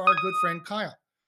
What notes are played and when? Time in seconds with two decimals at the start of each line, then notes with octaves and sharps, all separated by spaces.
0.07 D#6
0.12 G#6
0.17 D#6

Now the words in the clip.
our good friend Kyle.